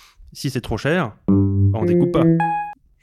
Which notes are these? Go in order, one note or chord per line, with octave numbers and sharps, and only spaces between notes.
G2
F3
E3
G#5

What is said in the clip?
Si c'est trop cher, on découpe pas